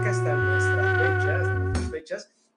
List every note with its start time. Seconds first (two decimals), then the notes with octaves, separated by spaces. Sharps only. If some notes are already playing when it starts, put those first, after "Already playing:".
Already playing: A#2 F#4
0.41 G2
1.54 F#2
1.73 E2